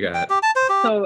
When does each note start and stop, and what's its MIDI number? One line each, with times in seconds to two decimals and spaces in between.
0.14 0.24 79
0.30 0.39 67
0.43 0.51 81
0.56 0.68 72
0.69 0.88 67